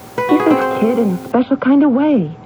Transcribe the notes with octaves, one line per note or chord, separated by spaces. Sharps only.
B4
F#4
G#4
C4
C5